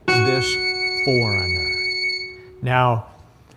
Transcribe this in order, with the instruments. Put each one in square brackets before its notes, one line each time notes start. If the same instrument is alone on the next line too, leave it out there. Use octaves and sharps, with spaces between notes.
[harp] F#4 [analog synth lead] C#7